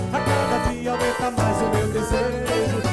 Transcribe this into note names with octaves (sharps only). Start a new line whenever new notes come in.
A4 B4 D5 D#5 A5
A4 B4 C5 A#5
B3 D4 D#4 G4
A#3 A#4 G6